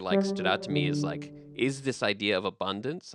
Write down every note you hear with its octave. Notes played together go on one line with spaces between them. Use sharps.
G3
F#3
D3